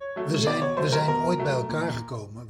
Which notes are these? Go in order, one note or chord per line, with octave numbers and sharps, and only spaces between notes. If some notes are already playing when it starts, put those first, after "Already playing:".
Already playing: C#5
F#3 A3
B2 D5
C#5
F#3 A3 C5
A#4
B2 A#4
F#3 A3
A#2